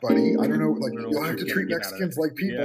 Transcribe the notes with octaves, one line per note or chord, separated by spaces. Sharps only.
A3 A#3 C#4 D#4 G4 A#4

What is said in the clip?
buddy. I don't know. Like, don't know you'll have to treat gonna get out of Mexicans like people.